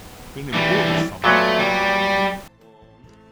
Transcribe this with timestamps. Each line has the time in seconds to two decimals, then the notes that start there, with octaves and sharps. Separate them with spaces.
0.54 E3 G3
1.24 A#2 F#3 A3 B3
1.59 G3